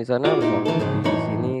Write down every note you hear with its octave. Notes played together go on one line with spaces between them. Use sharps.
F4 F#4 G#4 D5
A#2 D#4 E4 G4
D#3 E3 E4 A4
F2 G#2 C#3
F#2 A2 E3 D#4 C#5 B5